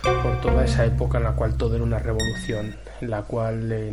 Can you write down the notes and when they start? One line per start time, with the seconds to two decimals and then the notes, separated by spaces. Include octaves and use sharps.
0.04 B1 F#4 C5 D6
0.47 C2 A3 A#3
2.20 F#3 A#6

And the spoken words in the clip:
por toda esa época en la cual todo era una revolución, en la cual eh,